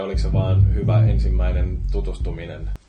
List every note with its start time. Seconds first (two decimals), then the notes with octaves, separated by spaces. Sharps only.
0.14 G#1
0.34 G2
0.59 A#1
0.82 A2
1.07 A1
1.53 B1
1.69 F#1
2.20 G1